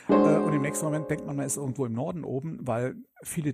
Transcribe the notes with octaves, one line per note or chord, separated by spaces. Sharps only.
G#3 D4 F#4 C5 C#5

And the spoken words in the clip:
Äh, und im nächsten Moment denkt man, man ist irgendwo im Norden oben, weil viele